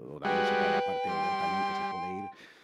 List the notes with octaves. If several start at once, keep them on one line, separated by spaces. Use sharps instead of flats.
G3 G#3 F#4 B4 G5
G3 C6